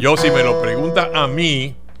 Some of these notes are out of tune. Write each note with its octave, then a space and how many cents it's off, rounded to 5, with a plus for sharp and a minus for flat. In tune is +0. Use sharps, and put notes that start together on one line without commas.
E3 +0 F#5 +20 C6 -15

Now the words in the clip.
Yo, si me lo pregunta a mí,